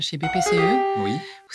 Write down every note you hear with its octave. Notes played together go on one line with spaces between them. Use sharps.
F#5
F5
G#4
G4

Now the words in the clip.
chez BPCE. Oui. Vous